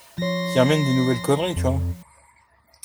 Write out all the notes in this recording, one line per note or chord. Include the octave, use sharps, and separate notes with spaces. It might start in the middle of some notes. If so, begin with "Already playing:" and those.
F3 C#5 C6 A#6
F2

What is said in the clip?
qui amènent des nouvelles conneries, tu vois.